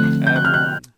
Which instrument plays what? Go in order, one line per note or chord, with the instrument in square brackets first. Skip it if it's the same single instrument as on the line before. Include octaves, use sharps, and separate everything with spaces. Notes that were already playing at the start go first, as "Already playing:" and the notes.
Already playing: [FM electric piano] D3 F3 A3 C4 [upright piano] F#6
[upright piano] G6
F#6
F6
F#6